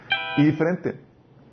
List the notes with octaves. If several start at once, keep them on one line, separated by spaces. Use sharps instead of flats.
B4 E5 G5